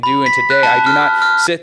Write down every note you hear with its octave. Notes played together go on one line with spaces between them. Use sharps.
B5
B6
F#6
A5
F6
F6